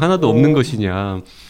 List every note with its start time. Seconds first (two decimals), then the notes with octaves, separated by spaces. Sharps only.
0.17 D#3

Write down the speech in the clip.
하나도 없는 것이냐